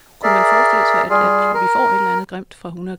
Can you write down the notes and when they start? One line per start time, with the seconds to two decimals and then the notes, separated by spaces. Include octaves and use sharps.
0.23 G#4 A#4 D5 E5
1.10 G3 F4 G#4
1.54 A#4